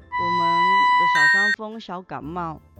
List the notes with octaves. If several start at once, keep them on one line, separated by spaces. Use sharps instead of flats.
B5
G6 A#6